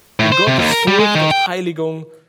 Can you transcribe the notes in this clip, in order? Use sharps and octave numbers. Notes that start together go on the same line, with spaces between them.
A2
C5
C3
D#2
A#4
G3
G#3
D#3
G5